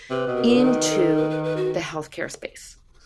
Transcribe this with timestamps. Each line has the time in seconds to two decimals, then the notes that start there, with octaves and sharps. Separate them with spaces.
0.10 C3 B4
0.27 B2
0.36 A#4
0.46 A#2
0.56 D3
0.63 D#3 B4
0.90 A4
1.17 B4
1.30 B4
1.44 B4
1.57 F#4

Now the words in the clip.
into the healthcare space?